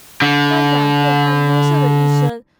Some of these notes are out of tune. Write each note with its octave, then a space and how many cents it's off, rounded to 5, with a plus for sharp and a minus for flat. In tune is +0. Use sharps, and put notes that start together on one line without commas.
D3 -30